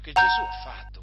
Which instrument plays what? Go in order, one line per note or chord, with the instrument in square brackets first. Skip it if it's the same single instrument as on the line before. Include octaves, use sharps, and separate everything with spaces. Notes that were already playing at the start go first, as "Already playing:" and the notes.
[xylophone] F#5 A#5 G6